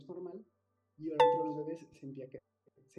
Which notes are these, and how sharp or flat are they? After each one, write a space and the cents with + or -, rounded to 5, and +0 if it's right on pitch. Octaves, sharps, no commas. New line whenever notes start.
B4 +5 A5 -5